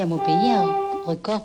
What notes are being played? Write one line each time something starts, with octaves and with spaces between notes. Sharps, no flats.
G4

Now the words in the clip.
à mon pays un record